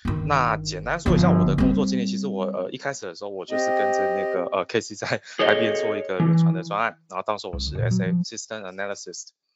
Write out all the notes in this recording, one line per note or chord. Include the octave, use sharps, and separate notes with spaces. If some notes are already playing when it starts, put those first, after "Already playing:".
G1 D#3
G1 F3
G3 C4
C4 G4 D#5
G#4 A4 C#5 D#5
E3
C2
D2
A#2
F#3
F3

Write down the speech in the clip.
那简单说一下我的工作经历，其实我呃一开始的时候，我就是跟着那个呃 KC 在 IBM 做一个远传的专案，然后当时我是 SA System Analyst，